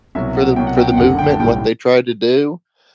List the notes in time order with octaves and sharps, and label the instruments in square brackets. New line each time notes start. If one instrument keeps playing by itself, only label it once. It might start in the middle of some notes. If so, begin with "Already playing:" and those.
[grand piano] C2 B2 F#3 E5
F#5
C2 B2 F#3 G5
F#5
G5
G5
F#1 F#2 D3 F#5
G5
A5
B1 A2 G3 G5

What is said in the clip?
for the for the movement and what they tried to do.